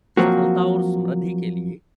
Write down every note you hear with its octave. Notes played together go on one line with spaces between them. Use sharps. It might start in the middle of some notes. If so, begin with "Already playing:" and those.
F3 F#3 A#3 C4 F#4